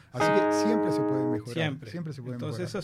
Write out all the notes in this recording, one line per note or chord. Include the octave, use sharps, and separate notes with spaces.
D#4 G#4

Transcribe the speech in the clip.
Así Sí. que siempre se puede mejorar. Siempre. Siempre se puede Entonces mejorar.